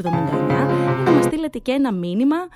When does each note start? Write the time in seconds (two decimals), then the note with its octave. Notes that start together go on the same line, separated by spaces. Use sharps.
0.06 G#5
0.13 C#3 A5
0.32 F3 G#3 C4
0.50 C#3
0.69 F3 G#3 C4
0.87 C3
1.06 F3 G#3 B3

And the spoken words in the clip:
ή να μας στείλετε και ένα μήνυμα